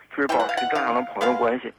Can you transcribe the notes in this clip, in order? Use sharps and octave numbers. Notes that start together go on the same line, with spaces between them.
E3 G3 G5
F#5
F5
F#5
D#3 F5
G#3 B3 F5